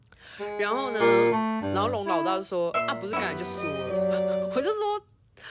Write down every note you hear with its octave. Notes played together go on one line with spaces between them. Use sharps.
G#3
A#2
A3
G2
E4
A#2 E5 C6
F#2 B3 E4 F#4 G4
D#5
F#3 D5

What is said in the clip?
然后呢，然后龙老大说，啊，不是刚才就说了。我就说，